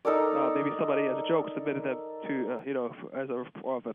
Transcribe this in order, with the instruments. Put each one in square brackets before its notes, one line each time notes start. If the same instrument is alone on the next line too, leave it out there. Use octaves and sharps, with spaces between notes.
[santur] D#4 A4 A#4 D5